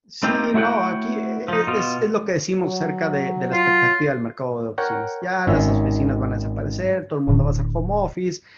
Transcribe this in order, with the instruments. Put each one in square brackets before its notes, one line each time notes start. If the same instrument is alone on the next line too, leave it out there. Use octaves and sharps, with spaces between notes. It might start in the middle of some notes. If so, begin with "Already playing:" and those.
[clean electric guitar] A3 C4 D#4 F4 G4 G5
A3 E4 F#4 C#5 F#5 G5
F3 D#4
B2 F4
[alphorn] F#3
[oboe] F4
[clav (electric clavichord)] A#4 C#5 F#5 G5
G#1 D#3 C#4 C#5 E5
[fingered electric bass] D1 A2 D3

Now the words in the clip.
Sí, no, aquí es, lo que decimos cerca de, la expectativa del mercado de oficinas. Ya las oficinas van a desaparecer, todo el mundo va a hacer home office,